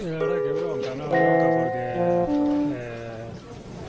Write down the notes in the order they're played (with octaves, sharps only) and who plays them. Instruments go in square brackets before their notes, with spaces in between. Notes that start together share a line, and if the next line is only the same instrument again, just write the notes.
[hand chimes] G#4 B4
[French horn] E3 [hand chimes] C5 F#5 A#6
[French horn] F3
D4